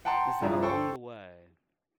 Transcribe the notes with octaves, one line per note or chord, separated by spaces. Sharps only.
F#5 G5 A5 A#5 C6
G2 F3 D4 E4 G#4 A#5
A4 C5 G5 C#6